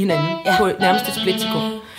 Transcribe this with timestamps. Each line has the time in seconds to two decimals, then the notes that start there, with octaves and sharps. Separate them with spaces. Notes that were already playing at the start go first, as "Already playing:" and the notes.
0.10 E4 E5
0.46 F#5
0.81 C#4 F#5
0.93 B3
1.05 C#4
1.16 A3
1.28 A3
1.41 A3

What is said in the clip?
hinanden Ja. på nærmest et splitsekund.